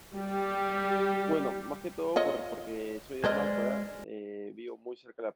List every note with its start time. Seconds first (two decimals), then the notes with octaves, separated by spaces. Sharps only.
0.15 G3 G4
2.16 F4 C#5 D#5
3.24 G#3 B4 C5 D5 D#5 F6